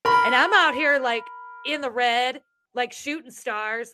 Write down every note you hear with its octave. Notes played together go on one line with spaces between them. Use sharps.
A#4 B5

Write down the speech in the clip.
And I'm out here like in the red like shooting stars.